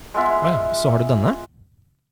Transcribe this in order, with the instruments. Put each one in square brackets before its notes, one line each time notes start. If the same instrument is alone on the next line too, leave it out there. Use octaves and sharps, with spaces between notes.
[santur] G#3 B3 F4 E5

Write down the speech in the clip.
Oh, ja. Så har du denne.